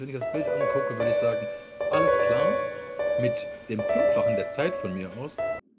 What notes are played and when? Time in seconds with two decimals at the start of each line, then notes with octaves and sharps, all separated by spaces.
0.21 E5
0.34 D5
0.47 B4
0.61 C#5
1.00 D5
1.81 D5
1.93 C#5
2.07 B4
2.19 D5
2.40 C#5
2.99 D5
3.79 D5
3.89 E5
3.99 D5
4.09 D5
4.59 C#5
5.38 E5